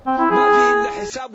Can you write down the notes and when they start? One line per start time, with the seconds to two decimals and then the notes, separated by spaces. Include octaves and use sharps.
0.07 C4
0.18 E4
0.30 G#4